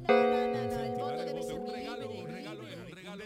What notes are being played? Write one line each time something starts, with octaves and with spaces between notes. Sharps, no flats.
A#3 G#4 B4 C5 F#5